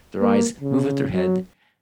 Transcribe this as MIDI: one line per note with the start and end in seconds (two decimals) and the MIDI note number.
0.21 0.46 58
0.61 1.06 49
1.12 1.37 54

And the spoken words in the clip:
Their eyes move with their head,